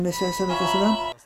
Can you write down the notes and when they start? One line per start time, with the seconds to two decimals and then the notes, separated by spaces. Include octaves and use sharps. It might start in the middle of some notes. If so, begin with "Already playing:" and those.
0.11 B5
0.49 C#4 F4 E5 A#5 B5